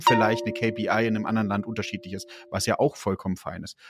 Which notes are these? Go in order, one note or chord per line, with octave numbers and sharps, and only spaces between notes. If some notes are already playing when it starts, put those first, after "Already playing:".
F4 D5 A#5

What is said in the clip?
vielleicht eine KPI in einem anderen Land unterschiedlich ist, was ja auch vollkommen fein ist.